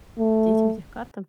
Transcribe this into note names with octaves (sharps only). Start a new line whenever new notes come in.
A3